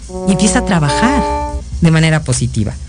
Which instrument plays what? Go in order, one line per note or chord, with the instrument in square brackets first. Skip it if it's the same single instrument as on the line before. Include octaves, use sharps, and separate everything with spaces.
[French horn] F#3
[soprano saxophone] D4 [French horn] G#4